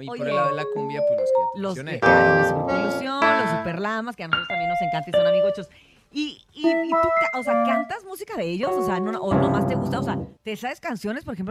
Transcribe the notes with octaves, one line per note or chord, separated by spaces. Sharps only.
D5
C#6
C#5
G#4
A3
D5
C5
A#5
F2 A#2 G4
C#4
A3 E4
F6
F5
D5
E4 E5
E5 B5 E6
C7
A#3 D5
E5
F#4 C#5
C#2 G2 C3 F3 C#4 E4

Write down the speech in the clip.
Y por el lado de la cumbia, pues los que ya te Los mencioné. de Aaron y su grupo Ilusión, los Ajá. Superlamas, que a nosotros también nos encanta y son amigochos. Y, y, y tú, o sea, ¿cantas música de ellos? O sea, no, no- o nomás te gusta, o sea, ¿te sabes canciones, por ejemplo,